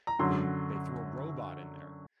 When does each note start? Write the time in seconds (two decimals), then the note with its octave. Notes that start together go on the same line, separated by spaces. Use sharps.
0.07 A#5
0.19 F#2 D3 F#3 C6